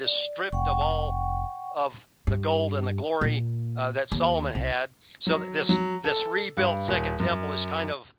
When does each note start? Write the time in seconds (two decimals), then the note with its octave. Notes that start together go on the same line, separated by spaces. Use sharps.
0.04 D5
0.52 F1 F#5 G5 C#6
2.27 G2
3.21 A#2 A#3
4.12 D#2
4.55 C2
5.27 F#3
5.69 F#3
6.04 A4
6.57 G2
6.88 D#1
7.20 F#2